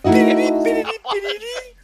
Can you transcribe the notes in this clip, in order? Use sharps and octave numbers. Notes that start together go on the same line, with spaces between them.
A3 D#4 E4 F#4 D#5